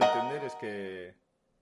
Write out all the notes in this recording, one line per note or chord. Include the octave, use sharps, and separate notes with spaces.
A#4 D#5 F#5 A#5